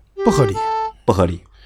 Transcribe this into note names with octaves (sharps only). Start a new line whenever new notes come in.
G4
A4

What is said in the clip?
不合理。不合理？